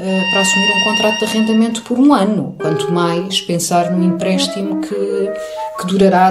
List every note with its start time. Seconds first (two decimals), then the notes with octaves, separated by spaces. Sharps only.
0.12 A#5 F7
2.60 G4 G#4
3.81 D#5
3.95 E4
4.19 D#5
4.33 C#4
4.47 E5
4.62 D#4
4.92 B4
5.07 A#4
5.25 D#5
5.57 A5
5.75 C#6